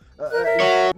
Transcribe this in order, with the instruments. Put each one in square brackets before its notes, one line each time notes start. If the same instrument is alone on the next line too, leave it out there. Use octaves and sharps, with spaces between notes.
[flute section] A#4 F#6
A#4 E5
[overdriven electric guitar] F#4 C#5